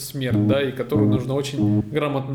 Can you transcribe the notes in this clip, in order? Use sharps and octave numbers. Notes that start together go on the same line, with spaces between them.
A2 G#3 D#4
A2 G#3 D#4
A2 G#3 D#4